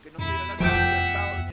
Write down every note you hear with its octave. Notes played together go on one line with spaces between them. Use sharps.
E2 E4
F1 C#2 F3 E5 F#5 G5 D6 G6